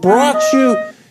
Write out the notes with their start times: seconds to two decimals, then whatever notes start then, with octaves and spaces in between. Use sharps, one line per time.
0.07 B3
0.34 D#5